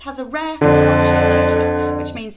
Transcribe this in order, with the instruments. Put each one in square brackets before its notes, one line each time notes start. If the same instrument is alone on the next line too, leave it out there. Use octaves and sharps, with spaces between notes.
[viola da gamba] F2 [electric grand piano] D3